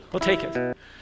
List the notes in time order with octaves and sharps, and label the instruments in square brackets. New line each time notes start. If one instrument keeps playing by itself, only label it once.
[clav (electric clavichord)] E4
B2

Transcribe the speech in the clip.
We'll take it.